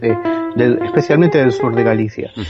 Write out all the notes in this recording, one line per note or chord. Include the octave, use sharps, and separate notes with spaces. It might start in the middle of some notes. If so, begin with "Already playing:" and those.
F4
E4
D#4
E4
F4
F4
G4
G#4
G4
G#4
G4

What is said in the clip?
de, especialmente del sur de Galicia.